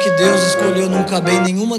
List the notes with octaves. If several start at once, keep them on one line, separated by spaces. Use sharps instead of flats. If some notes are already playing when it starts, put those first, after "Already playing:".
Already playing: C#5
C3 F3 C4 D#4
A#2 F3 G#3
F2 D#3 G3 C#4
A#2 F3 A#3 F4 F5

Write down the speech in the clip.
que Deus escolheu não caber em nenhuma